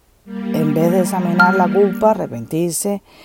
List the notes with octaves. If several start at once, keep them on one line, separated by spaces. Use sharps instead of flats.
G3 A#3
F6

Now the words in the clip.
En vez de examinar la culpa, arrepentirse